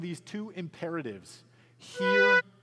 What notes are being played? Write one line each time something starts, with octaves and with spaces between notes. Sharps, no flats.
B4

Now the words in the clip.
these two imperatives hear